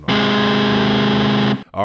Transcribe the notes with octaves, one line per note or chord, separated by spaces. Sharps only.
C3 G#3